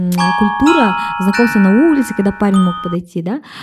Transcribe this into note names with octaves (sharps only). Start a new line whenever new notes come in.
G#5 A#5 C#6 D6 G#6 G7
A#5 E6 F6 D#7 F#7
F#6 G6 A6 A#6 D7 E7
D#6 G7